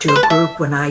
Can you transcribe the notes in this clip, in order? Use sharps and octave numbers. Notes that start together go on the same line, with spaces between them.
C5
B4
A5
E5